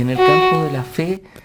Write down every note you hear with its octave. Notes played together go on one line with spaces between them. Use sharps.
F#4